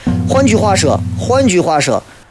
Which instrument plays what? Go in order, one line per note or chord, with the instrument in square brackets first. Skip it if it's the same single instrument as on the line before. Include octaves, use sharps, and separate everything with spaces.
[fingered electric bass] F#2 A2 F3 B3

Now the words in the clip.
换句话说，换句话说，